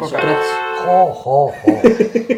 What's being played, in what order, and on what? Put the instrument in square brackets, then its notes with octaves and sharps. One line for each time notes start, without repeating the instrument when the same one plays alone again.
[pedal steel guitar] F#4 C5 [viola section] A4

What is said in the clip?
Κόκαλης. Σοκράτη. Χω, χω, χω.